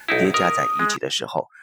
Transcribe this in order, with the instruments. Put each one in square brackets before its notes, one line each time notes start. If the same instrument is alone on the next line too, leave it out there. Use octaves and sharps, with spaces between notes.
[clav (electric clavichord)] B1 D#4 E4
[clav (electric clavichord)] A#4 [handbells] D#6
[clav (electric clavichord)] G#3